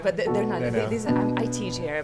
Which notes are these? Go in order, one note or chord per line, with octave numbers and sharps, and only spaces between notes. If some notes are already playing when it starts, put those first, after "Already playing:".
Already playing: E3
B2 B3 F#4 A4
B2 B3 D4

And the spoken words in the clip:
but they- they're not. I They, these are, I'm, I teach here,